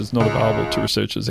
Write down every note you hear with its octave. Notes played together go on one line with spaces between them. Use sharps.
C#2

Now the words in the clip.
is not available to researchers